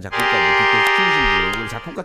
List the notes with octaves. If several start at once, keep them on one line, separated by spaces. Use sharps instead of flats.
G4 G#4 A#4 D5 C6